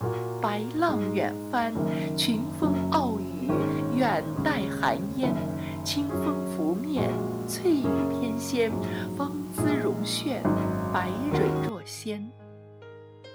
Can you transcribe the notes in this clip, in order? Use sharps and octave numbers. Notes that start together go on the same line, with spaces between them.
A#2 A#3 F#4
G#2 G#3 D#4 G#4
F#1 F#2 D#3 A#3
F#1 F#2 F#3
G#1 G#2 D#3 A#3 C#4
D#2 C#3 G#3 C#4 G#4
F#1 F#2 D#3
F#2 F#3 C#4 G#4
A#1 A#2 G#3 F#4
F#2 C#3 A#3 C#4 G#4
A#1 G#2 F#3
A#1 A#2 G#3 D#4 G#4
G#1 F#2 F#3 D#4
D#2 D#3 A#3 C#4 F#4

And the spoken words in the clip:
白浪远帆，群峰傲雨，远带寒烟。清风拂面，翠羽翩跹，芳姿容炫，白蕊若仙。